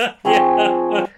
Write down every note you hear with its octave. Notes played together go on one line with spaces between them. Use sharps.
F3 C4 G#4 C#6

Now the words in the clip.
yeah.